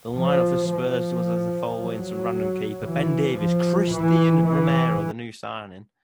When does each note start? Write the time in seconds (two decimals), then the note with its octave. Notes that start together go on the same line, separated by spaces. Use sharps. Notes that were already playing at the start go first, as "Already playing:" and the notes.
0.14 F3
0.68 F3
1.75 F#3
2.82 E3
3.35 F3
3.90 E3
4.43 E3